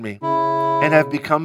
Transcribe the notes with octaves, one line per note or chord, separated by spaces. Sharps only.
C#3 E4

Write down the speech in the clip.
me and have become